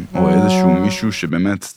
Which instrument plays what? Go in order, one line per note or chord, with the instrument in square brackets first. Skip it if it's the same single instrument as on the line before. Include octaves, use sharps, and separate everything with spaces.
[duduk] F#3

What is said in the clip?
או איזשהו מישהו שבאמת